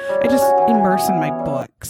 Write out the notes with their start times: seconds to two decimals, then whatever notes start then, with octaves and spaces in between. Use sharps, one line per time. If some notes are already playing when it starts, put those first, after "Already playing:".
Already playing: C#5
0.09 G3
0.26 C#4
0.42 F#4
0.58 E3
0.74 E3
0.91 B3
1.07 E4
1.23 C#5
1.39 G3